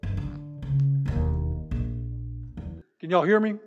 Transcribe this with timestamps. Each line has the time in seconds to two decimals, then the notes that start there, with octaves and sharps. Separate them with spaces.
0.03 G1
0.17 D3
0.62 C#3
1.06 E1 D#2
1.71 A#1
2.57 E2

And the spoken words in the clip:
Can y'all hear me?